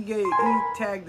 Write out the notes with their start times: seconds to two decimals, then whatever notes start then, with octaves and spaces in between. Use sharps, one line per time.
0.25 C6
0.32 G#5
0.39 A#4
0.46 B5